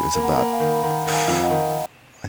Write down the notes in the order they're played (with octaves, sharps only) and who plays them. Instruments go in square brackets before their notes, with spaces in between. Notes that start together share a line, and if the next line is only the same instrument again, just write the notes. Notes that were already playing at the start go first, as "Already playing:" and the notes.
Already playing: [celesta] G#5 B5
[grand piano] A#3
[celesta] F#5 A#5
[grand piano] A#3
[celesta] F5 G#5
[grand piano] D#3
[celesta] B5
[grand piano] D#3 [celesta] F#5 A#5
[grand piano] D#3
[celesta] F5 G#5
[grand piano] F2
[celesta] D#5 F#5
[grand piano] D#3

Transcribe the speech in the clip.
it was about I